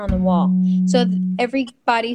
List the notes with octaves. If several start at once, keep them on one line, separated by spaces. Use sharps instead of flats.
F#3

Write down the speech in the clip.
on the wall. So everybody